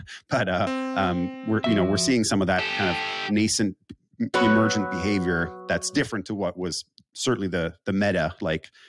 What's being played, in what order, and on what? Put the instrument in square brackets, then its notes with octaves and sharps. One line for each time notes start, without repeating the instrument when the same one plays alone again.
[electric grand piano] C4
[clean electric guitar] F3 F#4 E5
[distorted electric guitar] G4 A4
[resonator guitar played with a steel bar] F#3 B3 F#4 B4 C#5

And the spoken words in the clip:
but uh, um, we're you know we're seeing some of that kind of nascent emergent behavior that's different to what was certainly the the meta like